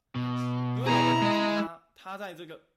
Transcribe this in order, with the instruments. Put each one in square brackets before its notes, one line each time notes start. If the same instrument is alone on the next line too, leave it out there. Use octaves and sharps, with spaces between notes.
[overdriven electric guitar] B2
[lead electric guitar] B3 G#4 [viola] E4 [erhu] A#5
[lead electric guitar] G#3 D#5